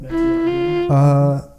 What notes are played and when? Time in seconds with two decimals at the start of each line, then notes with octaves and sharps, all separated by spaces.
0.11 E4
0.47 F4